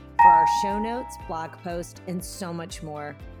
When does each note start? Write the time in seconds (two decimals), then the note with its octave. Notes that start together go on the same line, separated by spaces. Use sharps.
0.19 G#5 A#5 A#6